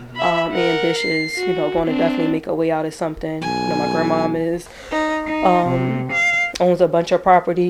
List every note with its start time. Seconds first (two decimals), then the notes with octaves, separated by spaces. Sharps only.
0.16 E5 B5
0.52 A#4 F#5
0.98 C7
1.38 F#4
1.86 C4 D4
3.42 B1 G#5
4.91 D#4
5.27 D#4
5.65 C3
6.12 F5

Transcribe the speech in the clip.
um, ambitious, you know, going to definitely make a way out of something. You know, my grandmom is, um, owns a bunch of property.